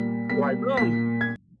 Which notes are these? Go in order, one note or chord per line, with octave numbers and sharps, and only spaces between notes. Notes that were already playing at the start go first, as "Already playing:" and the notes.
Already playing: A#2 G3 A#3 B6
B2 G3 A#3 B6
A#2 A#3 B6
G#6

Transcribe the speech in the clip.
Eu, aí, vamos.